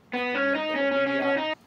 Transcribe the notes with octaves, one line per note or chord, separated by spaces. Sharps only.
B3
C#4
D#4
C#4
C#4
C#4
C#4
D#4